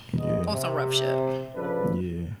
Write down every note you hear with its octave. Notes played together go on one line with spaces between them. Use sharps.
E2 D#5
C3
C#3 F3 D4 A4 B4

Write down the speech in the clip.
Yeah. On some rough shit. Yeah.